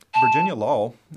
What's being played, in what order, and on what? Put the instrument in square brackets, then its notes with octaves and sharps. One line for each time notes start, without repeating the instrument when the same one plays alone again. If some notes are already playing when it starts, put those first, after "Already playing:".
[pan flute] A5